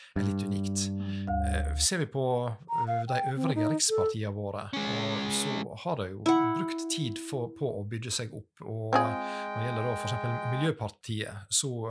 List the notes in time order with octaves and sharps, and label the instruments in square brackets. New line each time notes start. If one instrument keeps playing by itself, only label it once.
[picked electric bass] G2
[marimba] D2 F5
[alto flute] A#5
F5
G5
C4
D#4
A4
[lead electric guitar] G#3 C#4
[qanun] E4 F#5
[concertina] G#3 G5 [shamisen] C4 F4 G#4